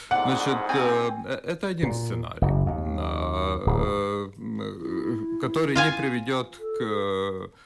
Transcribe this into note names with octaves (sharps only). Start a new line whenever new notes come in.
C2 F2 G#2 D5 F#5
C4 G5 G#5
A#2
F#1
D#2
D1
E4
F4 F5 G#5
A4